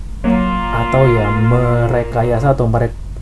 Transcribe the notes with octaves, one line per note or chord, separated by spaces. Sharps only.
A#2 F#3 A#3 F4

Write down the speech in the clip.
atau ya merekayasa atau mereka